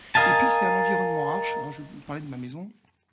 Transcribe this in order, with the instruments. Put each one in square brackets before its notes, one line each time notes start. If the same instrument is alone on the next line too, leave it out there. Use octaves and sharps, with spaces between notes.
[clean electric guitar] A#4 D#5 F5 G#5 A5